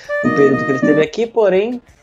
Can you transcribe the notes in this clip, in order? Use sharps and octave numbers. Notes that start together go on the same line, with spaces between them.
D5
F#3 A#3 D#4 D#5
D#5
D#3 G3 D4 D5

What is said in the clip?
no período que ele esteve aqui, porém